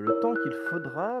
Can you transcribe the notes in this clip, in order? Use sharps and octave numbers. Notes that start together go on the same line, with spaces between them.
E4 A#4 C#5 E6
F#6
F#6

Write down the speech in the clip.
Le temps qu'il faudra.